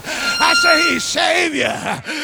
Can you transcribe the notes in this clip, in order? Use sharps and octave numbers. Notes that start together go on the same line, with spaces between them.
F6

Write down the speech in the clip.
I say, He's Savior